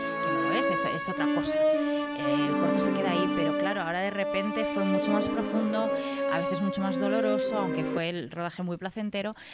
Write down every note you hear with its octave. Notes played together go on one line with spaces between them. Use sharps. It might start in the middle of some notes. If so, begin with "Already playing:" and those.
Already playing: E3 A3 C#4 C#5
D4 D5
D#4 D#5
D4 D5
D3 G3 C4
D4 D5
D4 D5
D#3 G#3 C4
C#4 C#5
C4 C5
D#3 G3 C4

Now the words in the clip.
que no lo es, es, es otra cosa. Eh, el corto se queda ahí, pero claro, ahora de repente fue mucho más profundo, a veces mucho más doloroso, aunque fue el rodaje muy placentero,